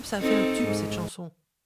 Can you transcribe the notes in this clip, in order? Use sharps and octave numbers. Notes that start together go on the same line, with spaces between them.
C4 D#4 A4
G#2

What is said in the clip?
Puis ça a fait un tube, cette chanson.